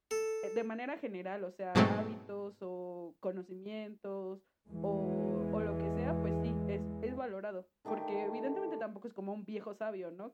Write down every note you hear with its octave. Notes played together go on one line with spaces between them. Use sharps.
A4
G#2 B2 F#3 G#3 A3 C4
E2 E3 G#3
D3 D#3 A3 G4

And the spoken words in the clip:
eh, de manera general, o sea, hábitos o conocimientos o, o lo que sea, pues sí, es, es valorado. Porque evidentemente tampoco es como un viejo sabio, ¿no?